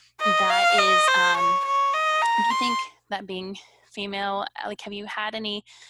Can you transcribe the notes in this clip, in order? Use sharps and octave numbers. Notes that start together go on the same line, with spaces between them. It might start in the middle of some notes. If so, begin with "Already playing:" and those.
D#5
F5
D#5
C5
C#5
C#5
D#5
A#5
C6